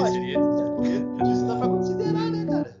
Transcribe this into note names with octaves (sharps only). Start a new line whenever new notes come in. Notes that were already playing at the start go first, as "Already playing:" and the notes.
Already playing: B2 F#3 A5
D4
B3
B2 F#5
F#3
E3
D4